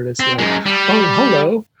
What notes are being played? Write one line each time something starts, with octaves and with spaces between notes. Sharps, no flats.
C4
F#2 G#3
G3